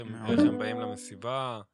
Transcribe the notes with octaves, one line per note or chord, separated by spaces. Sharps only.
A#3
D4
B3